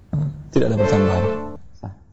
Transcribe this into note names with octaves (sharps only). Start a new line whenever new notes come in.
A3 D4 A4 C5
C5